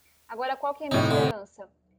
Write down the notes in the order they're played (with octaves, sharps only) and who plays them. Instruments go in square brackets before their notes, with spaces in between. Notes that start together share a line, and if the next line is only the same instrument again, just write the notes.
[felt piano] A2 C3 [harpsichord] D#4
[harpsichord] D3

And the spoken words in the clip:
Agora, qual que é a minha esperança?